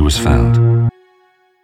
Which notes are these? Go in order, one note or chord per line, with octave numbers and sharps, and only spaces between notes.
A#2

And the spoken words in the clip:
was found.